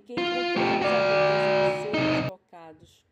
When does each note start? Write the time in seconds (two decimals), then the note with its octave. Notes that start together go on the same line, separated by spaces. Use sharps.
0.18 F4
0.56 A3 G4
0.82 F#4 D5
1.94 C3 D#4